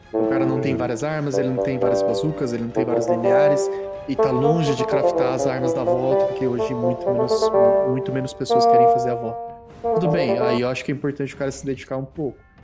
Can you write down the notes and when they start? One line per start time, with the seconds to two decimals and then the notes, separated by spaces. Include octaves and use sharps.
0.14 A2
1.33 G2
1.57 G2
1.81 G2
2.76 A2
2.92 A#2
3.07 F3
3.24 G3
4.19 A3
4.43 A#3
4.67 A3
4.79 A3
4.91 G3
5.03 F3
5.14 E3
5.39 C#3
5.63 E3
5.86 F3
6.10 G3
6.59 A3
6.82 F3
7.06 G3
7.18 A3
7.30 A3
7.42 A3
7.53 G3
8.50 A#3
9.84 A#3
9.93 A3
10.04 D3
10.16 F3
10.28 G3
10.40 A3